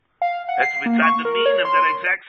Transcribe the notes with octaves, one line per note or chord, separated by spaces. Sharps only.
F5
F#5
C7
A#3
C#6
A#4
C#5
C6